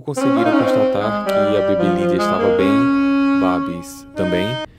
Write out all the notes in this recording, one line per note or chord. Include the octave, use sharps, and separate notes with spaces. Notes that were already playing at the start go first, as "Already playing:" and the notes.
C4
C#4
F4
D#4
C#4
C4
G#3
G3
G3
F3
F3
G#3
A#3
C#4
D#4